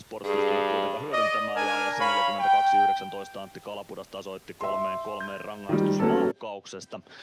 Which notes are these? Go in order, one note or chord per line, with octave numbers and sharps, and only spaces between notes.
G2 G#4
D5 D#5
D4 A#4 G#5
C#5 F5 B5
G5
E5 C6
G6
D#3 F3 G3
F#3 A#3 B3 C#4 A4